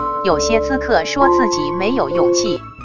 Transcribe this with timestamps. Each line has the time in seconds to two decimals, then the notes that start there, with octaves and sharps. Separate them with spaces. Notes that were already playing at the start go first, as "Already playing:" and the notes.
Already playing: D4 A4 D5 C6 E6
0.32 D4 A4 D5
1.21 F4 C5 A5 C6
2.11 F4 C5